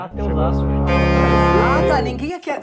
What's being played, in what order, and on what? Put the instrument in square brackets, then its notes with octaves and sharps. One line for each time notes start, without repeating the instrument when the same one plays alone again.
[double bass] C#2
[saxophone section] F3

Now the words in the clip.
ateuzaço, pra Eu também. Eu fui Ah, ateu. tá. Ninguém aqui é.